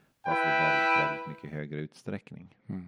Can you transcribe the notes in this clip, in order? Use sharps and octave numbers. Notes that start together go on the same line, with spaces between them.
E4 B4 G5